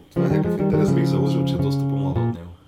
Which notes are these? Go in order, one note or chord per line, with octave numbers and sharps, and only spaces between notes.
C#3 F3
D#3 G3
F3 G#3
D#3 G3
D#3 G3
C#3 F3
C#3
A#2